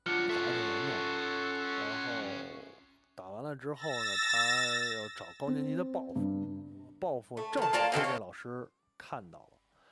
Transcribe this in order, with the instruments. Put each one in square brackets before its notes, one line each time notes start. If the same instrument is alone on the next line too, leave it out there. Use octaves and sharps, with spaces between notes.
[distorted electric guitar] F#3 D4 [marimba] F4 [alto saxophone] F#5
[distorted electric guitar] C#4 E5 [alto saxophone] A4 [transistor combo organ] F#5 C6 C#6
[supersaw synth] E6 A6 A#6
[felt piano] C4
G2
[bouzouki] A3
D#3 A5
A#3 F4 D5 A5
B2 D3 D#3 C4
C#5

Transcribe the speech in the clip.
打的挺严重的。然后打完了之后呢，他要找高年级的报复，报复正好被这老师看到了。